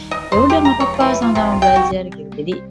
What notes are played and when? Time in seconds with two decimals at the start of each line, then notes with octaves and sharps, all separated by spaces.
0.11 D#5
0.32 C5
0.50 G4
0.65 A#5
0.80 C#5
1.00 E3
1.22 F4
1.35 C3
1.62 G5
1.76 F#4